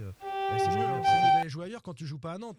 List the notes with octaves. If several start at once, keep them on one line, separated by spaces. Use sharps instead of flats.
G4
G5